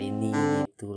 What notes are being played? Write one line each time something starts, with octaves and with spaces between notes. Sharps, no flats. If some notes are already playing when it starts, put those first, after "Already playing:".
Already playing: C4
D3